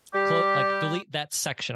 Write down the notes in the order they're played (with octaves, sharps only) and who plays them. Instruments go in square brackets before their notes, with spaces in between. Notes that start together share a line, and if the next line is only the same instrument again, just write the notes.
[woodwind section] G3 G4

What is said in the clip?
clo- like delete that section.